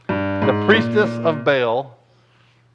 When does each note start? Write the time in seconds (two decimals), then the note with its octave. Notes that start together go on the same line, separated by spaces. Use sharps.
0.09 G2
0.42 G#2
0.73 A#2
1.04 A#2